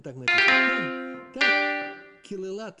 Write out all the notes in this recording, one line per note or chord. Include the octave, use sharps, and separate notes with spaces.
F4
G4
C4 F4
D4 G4